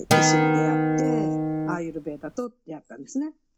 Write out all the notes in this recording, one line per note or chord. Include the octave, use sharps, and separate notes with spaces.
D#3 B3